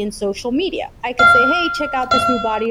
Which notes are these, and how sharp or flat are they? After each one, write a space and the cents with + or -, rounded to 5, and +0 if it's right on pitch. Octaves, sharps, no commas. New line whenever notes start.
F5 -15
F5 -40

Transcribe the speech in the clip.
in social media. I could say, hey, check out this new body